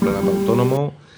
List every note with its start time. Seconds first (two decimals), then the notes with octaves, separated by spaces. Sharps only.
0.02 G3
0.23 G3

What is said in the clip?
plana para autónomos,